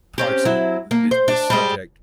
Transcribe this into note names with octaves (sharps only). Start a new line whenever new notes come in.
C4 C#4 G4
F#3 E4
A#3
C5
D4
G3 G#3